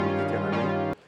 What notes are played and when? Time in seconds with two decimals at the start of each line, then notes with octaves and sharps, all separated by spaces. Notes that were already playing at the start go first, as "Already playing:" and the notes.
Already playing: G2 D#3 G3 C#4 F4
0.19 G2
0.52 D#3 G3 C#4 F4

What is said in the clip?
en Méditerranée